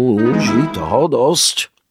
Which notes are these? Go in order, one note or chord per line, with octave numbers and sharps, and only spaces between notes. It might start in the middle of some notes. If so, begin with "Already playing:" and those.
D#4
B3
G#3
D#3
E4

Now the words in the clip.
už i toho dosť.